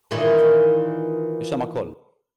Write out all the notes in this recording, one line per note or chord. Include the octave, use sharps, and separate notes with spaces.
A#2 D#3 E3